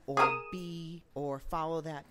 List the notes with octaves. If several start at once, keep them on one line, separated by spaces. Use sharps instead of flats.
G#4 A#4 D#6 D#7 E7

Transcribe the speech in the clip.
or be or follow that